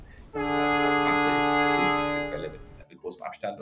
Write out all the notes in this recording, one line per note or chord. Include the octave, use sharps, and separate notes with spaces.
D3 G#4